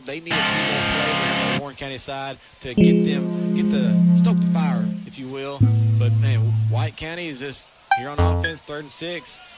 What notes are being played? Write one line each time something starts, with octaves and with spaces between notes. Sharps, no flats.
C#2 F3
F3 G#3
A2 B3
G5
F2
G#6